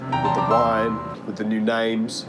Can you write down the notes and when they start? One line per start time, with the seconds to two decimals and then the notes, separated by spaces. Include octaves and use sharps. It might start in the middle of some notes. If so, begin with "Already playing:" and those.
Already playing: C3
0.12 E2 G5 A#5
0.24 A5 C6
0.31 E2
0.38 A#5 D6
0.51 C6 E6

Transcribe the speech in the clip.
with the wine, with the new names.